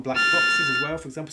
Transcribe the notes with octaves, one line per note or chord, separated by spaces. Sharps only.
F6 A6